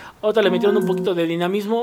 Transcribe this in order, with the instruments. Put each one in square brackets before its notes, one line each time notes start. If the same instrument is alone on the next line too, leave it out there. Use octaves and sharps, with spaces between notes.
[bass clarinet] A#3
[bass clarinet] A3 [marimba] F#4
[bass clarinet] F3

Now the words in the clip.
Otra le metieron un poquito de dinamismo.